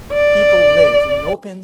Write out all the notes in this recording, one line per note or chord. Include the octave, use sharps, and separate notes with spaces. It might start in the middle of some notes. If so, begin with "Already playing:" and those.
D5